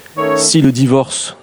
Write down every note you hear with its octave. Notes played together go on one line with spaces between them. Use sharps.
D#3 A3 C#4 C#5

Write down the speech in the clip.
si le divorce